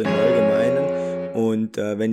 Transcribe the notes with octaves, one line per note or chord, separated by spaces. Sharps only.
F2 G#4 C#5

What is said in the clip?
im Allgemeinen. Und äh, wenn